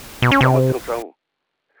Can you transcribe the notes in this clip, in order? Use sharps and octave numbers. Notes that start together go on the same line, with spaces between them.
B2
C#4
C3